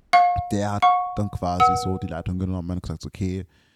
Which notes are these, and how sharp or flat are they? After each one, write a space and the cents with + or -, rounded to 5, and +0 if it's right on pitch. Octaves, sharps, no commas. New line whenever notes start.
F5 +25 C#6 -25
F#5 -45 C#6 +0
B4 -40 F#5 +5 E6 -40